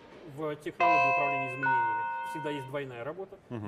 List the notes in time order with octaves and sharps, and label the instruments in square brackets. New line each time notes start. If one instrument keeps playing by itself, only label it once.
[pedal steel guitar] C5 [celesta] F5 B5
[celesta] A#5 F#6